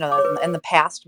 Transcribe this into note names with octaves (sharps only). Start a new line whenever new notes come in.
D6
C#5
B4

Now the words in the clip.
know, in, in the past,